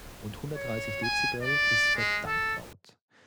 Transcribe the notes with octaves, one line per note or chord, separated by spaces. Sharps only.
C#5
G#5
D5
G#3
A4